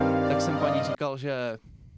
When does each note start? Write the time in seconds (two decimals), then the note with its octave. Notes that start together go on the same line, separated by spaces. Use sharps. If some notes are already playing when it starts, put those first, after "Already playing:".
Already playing: G2 D#3 G3 C4 F5
0.20 D5
0.55 D#5